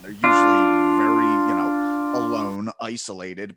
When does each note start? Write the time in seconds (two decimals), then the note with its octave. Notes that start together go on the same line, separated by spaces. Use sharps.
0.24 D4 F4